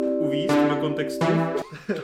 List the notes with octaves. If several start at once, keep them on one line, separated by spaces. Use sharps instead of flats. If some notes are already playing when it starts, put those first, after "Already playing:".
Already playing: C4 E4 G4 D5
D3
E3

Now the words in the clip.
uvíst do kontextu.